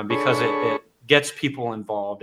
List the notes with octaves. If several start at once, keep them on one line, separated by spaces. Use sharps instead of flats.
D4 G#4 A4 C#5 B5 C#6